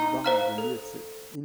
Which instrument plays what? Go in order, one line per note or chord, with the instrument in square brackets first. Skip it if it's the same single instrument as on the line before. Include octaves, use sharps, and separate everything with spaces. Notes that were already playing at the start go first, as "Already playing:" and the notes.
Already playing: [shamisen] D#4
[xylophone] C5 F5 A#5 F6
A4